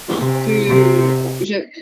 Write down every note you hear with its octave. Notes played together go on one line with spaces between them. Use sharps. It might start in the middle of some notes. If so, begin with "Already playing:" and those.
C3
C3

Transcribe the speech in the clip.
Que ça